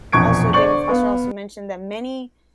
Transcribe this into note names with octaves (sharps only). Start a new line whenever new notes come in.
E1 A#1 F2 C#6 G#6 D7
D3 C5 D5 C#6 F#7
B3 F5